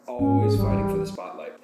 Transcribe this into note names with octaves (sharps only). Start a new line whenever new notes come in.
G#2 C#4
G#4
G#1 F#3 G3
E3 C#4